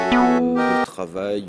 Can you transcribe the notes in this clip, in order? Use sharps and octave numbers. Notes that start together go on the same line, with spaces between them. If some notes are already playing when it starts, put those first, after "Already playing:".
Already playing: F#4 A4 C#5 E5 G#5
B3
G4 A#4 D#5 G5